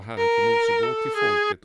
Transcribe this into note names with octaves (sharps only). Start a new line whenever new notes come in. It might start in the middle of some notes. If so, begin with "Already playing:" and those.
A#4
A4
G#4